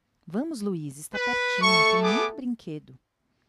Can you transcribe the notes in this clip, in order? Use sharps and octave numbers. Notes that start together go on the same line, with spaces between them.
B4
A3 A4 C#6
B3 G#4 D6